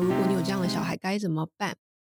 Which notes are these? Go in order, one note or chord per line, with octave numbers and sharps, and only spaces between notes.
A#2
C3 G#3 D#4 G4
G#3 D#4 G4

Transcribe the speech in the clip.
如果你有这样的小孩，该怎么办？